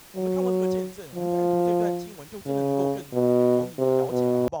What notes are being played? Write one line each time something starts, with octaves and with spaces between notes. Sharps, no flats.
F#3
F3
C#3
B2
C3
B2